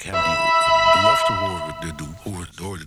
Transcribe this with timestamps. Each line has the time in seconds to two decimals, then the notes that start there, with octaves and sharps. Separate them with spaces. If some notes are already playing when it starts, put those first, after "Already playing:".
0.13 E5 B5